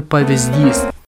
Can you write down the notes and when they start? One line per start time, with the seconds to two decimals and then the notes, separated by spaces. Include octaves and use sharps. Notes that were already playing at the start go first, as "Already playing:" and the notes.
0.21 A3 B3
0.53 C#4
0.63 A#3 C4